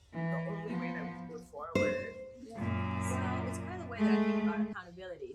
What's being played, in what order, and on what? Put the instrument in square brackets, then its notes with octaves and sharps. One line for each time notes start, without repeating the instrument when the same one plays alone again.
[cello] E3
F3 B3
[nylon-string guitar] C5
[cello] F#2 A#2
G#3 A3